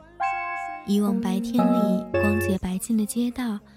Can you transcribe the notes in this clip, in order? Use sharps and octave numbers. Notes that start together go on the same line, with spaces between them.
F5 G5 C6 G#6 C#7 E7
A#3
F#3 A#3 D#5 G#5 E6
F#2 F4 G#4 C#5 A6 E7